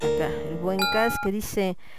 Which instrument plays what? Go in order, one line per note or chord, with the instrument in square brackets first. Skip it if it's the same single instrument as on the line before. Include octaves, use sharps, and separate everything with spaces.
[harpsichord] D2 A#4 A5
[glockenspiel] G#5 F6